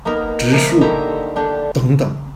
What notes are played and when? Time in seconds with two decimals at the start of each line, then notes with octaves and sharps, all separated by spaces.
0.05 A#3 B3 D#4 A#4
0.52 F3 A#3 E5
0.81 D3 D#3 E4 G4 E5 A#5
1.36 D3 D4 G4